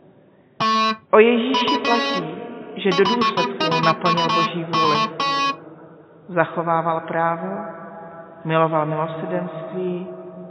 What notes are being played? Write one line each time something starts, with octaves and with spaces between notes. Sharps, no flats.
A3
B3
B3
C#4
C#4
B3
A3
B3
D#4
B3
A3
A3
B3
A3
A3
G#3
A3
C#4